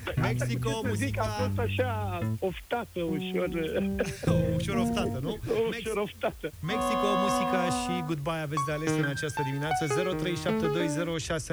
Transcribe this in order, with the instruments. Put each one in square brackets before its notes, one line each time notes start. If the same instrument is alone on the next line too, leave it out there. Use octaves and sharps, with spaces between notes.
[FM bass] B2
G#2
G2
A2
[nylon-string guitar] F#3
G3
[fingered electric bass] F1 A2 E3 [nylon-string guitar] C5
[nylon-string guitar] A#3
[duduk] B3 [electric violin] C#5 C6
[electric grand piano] C#6
D#3
G6
A5
F#5
G#4
D#3
A3
G#4
D4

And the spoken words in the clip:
Mexico, Asta cu ce să zic, muzica- a fost așa oftată, ușor, o, Ușor oftată, nu? ușor oftată. Mexico, muzica și goodbye aveți de ales în această dimineață 0372069599